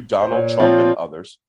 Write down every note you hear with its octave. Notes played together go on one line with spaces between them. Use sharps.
C5
A#2 C#5
F3 C4 F4 C#5